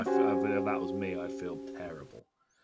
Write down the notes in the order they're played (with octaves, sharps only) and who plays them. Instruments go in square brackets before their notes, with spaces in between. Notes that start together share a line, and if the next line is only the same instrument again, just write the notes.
[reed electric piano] C#4 F#4 G4 C5 G#5